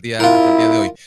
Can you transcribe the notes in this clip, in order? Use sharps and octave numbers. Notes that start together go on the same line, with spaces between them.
E4 F4 A#4